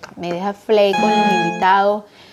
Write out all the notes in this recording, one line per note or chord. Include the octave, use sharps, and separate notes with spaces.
F3 A3 G#5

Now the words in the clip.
me deja flay con los invitados.